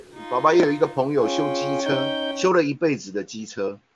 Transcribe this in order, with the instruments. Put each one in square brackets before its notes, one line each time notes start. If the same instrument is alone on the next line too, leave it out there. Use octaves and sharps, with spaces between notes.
[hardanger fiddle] D#4 F4
[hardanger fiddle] C#4 G5 [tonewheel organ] F4 G#4
[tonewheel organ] D#4 G6